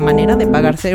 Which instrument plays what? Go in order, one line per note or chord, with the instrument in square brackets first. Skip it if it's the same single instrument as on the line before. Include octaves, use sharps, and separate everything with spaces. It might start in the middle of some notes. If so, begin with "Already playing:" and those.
Already playing: [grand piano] C2 [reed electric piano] A4
[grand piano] G#3
C4
B2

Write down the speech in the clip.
manera de pagarse